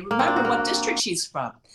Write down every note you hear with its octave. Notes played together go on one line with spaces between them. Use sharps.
A#3
C4
D4
F#4
A#3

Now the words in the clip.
Remember what district she's from.